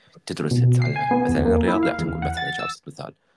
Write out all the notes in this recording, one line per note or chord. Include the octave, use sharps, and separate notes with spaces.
B2
C7
G#5
B3
E2
A#3
E4
F5
E2
F#5
A6
E6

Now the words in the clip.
تدرسها تتعلمها. مثلا الرياضيات نقول مثلا أجي ابسط مثال.